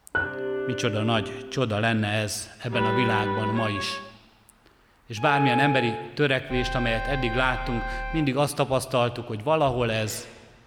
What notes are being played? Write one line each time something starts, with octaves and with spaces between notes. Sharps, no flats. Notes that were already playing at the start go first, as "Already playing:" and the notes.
C3 D4 F#6
G3 B4
C#5
A4 G#5
D#1 C5 G5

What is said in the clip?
Micsoda nagy csoda lenne ez ebben a világban ma is. És bármilyen emberi törekvést, amelyet eddig láttunk, mindig azt tapasztaltuk, hogy valahol ez